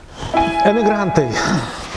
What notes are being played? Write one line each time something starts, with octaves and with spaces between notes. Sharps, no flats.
E4 G#5